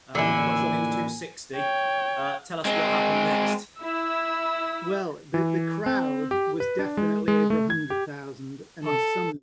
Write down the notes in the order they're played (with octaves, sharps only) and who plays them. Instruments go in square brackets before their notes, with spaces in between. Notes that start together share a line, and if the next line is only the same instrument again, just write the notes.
[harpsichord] A1 F2 A#2 [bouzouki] D3 E4 [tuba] A#3 [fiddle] G#5
[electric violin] C#5 G5
[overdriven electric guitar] G#3 C4
[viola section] E4 [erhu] E6
[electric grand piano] E3
C4
G4
B4
D4
G#3
G#3
A3
G#6
G4
[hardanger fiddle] A4